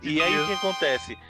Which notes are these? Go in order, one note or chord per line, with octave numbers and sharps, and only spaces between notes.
G5 C6 D#6